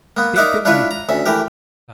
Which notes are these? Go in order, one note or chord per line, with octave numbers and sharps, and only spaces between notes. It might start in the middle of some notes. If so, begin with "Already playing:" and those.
A#3 B3
D#4 A#4 D5 E5 F#5
D4 E4 F4 B4 C#5 E5
A#5
D2 C#4 E5
E3 A3 G4 A#4